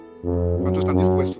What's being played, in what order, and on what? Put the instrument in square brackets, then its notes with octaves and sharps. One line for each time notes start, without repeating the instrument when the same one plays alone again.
[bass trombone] F2
F#2
F#2